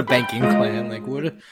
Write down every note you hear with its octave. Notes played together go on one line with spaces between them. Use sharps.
G5 B5
G#3 F4 D#5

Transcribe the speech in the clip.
the banking clan. Like, what?